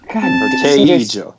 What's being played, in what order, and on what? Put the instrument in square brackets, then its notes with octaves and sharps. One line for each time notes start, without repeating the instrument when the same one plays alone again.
[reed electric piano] C4 [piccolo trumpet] A5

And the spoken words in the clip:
God, Or d- CJ, Keijo.